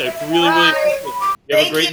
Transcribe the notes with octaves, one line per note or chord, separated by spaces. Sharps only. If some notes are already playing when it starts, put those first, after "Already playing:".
E5
E5
G#5
G#5
D#6
C#5
C#5
B5
D6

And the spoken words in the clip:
I really, really appreciate it. You have Thank a great you.